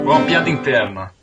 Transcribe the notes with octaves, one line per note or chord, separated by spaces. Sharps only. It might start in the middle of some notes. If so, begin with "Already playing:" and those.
Already playing: D3 G3 B3
C4